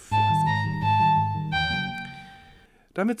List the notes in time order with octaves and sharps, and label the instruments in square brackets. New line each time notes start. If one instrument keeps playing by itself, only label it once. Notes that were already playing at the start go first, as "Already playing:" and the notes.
[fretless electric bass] G#2 [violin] A5
[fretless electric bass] D#3 G3
[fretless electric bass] G#2 [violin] A#5
[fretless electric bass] D#3 G3
[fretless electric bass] G#2 [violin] A5
[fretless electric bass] D#3 G3
G#2
D#3 G3
[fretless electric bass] E2 [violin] G5
[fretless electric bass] C#3 F#3 A#3